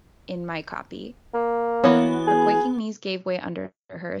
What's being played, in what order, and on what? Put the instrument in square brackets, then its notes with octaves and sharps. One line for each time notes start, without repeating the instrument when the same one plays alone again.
[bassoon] A#3
[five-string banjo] E3 F#4 C#5 [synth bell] B3
[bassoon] G#4